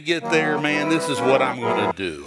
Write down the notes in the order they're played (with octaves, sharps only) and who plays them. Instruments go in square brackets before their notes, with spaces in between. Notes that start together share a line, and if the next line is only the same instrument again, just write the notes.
[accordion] D#3 F#3 A#3 [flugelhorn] A#4
[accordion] G3 C4 E4 [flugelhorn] B4
[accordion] D#3 G3 A#3 C#4
[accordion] A2 F#3 B3 E4 G#4 [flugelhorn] A#4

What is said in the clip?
get there, man, this is what I'm going to do.